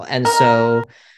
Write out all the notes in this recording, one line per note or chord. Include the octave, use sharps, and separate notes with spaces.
A#4